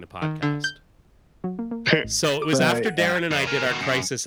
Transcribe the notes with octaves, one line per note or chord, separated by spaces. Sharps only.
D#3
D3
G6
F#3
A#3
A#3
D#5
A1
A6
D6
F#3
A#4
F#5
F2
A#4 G#5
B2 D#3
F#2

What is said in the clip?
the podcast. so it was Right, after yeah. Darren and I did our crisis